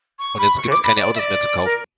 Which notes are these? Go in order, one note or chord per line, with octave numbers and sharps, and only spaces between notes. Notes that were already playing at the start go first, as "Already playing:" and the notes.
C#6
B5
C#6
D6
B5
D5
E5
D5
A#4